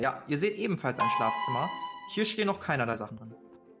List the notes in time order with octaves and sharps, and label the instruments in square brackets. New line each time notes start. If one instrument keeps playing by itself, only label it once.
[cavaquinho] G#5 C6 [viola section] B5